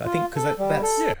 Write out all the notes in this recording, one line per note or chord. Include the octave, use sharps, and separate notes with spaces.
F4
A4
G3
A4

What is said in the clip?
I think because that, that's, yeah.